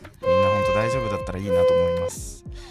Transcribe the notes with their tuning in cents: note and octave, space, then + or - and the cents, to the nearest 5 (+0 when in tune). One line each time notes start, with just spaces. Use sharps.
C5 +10
C5 -40